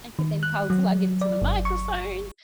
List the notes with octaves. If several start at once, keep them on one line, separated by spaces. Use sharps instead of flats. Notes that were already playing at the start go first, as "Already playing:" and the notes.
D#3
F#6
F#3
D5
G1
C#6